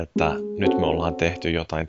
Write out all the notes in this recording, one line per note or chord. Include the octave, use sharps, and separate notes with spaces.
G#3
C4 C#4 F#4 A4